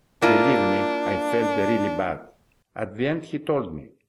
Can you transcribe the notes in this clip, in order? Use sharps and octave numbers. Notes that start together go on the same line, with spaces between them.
A#3 D4 E4 F4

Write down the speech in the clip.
Believe me, I felt really bad. At the end he told me,